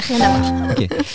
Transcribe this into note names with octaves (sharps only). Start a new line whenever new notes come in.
F2 G5